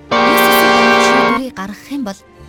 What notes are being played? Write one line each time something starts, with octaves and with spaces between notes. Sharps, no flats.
A#3 G4 G#4 C5 D5 C#6